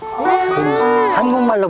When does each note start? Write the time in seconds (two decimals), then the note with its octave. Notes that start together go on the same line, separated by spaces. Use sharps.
0.02 A4
0.25 F#4
0.51 D#6
0.66 D4
0.80 B3
0.96 C6
1.10 D4
1.36 B4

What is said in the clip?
보면, 한국말로